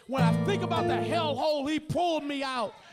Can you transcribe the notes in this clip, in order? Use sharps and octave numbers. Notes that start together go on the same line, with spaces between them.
A2 E3 A#3 A#4 D5
F4 A4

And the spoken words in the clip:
when I think about the hellhole He pulled me out,